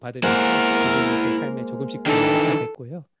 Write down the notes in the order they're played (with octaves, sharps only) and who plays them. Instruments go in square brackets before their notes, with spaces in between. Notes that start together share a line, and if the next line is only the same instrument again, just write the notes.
[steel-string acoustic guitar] G#3 A#3 [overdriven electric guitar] E4 F#5 [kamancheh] A#4 [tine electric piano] C5
[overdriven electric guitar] D#3 E3 [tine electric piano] D4 [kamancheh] A4